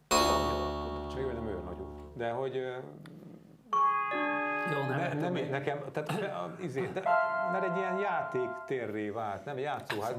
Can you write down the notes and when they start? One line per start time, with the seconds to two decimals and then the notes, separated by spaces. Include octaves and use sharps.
0.11 D2 F#4 D#6
3.73 G#4 C#6
4.11 D4 F#4 D5
7.06 E5 F5 A5 C6 F6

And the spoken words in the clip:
Jó, jó, akkor bocsánat. Még nem őrnagy úr. De hogy jó, nem, ne, nem, nekem, tehát, izé, de, mert egy ilyen játéktérré vált, nem játszóház,